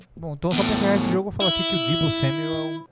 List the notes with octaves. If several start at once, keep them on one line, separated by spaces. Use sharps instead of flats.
E2 A2
E4